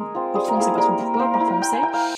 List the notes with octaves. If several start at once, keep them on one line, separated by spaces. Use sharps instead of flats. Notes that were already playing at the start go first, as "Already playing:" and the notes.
Already playing: G#3 G#4 A#4
C4 F4
G3 G#4
A#4
A#3 E4 G#4
G3 A#4
A#3 E4
A#4
A#3 C5
A#4
E4
A#4
A#3 G5
G#5
E4 G5
F5